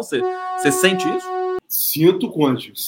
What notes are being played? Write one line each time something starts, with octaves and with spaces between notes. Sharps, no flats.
F#4